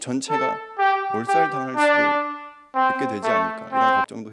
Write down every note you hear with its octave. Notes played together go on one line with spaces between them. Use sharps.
A4
G4
G4
D4
C4
A3
C4